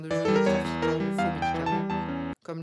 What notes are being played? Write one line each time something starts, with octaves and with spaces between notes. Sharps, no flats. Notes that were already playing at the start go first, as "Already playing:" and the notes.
E3 D5
G3 A4
A#4
E2 C#5
E2
E3 A#4
G3
E2 F5
E2
G5
E3
A5
G3
E2 A5
C#4